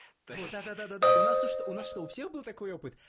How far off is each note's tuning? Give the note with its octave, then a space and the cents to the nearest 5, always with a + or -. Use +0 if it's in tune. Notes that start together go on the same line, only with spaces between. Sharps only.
C5 +0 D#5 -30 D#6 +10